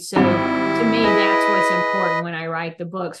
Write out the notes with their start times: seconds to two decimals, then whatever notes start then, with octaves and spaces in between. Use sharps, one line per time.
0.16 G#1 G3 E4
1.04 G#4 B4 D#5